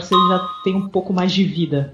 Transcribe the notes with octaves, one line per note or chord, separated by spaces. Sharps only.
C6 C#6 D#6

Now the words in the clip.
você já tem um pouco mais de vida.